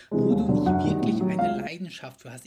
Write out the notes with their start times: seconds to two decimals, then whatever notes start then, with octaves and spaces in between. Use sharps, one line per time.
0.11 C3 E3 G#3
0.30 D#2
0.48 D3 F#3
0.66 F#2 F#5
0.84 D#3 G3
1.02 A2
1.21 F#3
1.39 C#2 F5